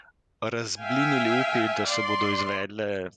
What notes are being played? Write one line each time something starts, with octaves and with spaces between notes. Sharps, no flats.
E5 F5 G5 G#5
D5 C6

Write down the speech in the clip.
razblinili upi, da se bodo izvedle